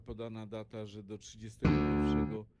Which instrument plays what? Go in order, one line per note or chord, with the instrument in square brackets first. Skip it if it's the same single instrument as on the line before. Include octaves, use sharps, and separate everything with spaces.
[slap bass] D2 D3